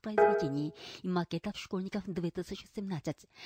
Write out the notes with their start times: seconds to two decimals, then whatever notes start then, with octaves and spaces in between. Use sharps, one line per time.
0.18 G#4 A#4 E5 G#5 G6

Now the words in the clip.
произведений и макетов школьников 2017,